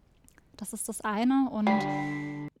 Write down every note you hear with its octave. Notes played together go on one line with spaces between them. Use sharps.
D3 G3 B6 C7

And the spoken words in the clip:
Das ist das eine. Und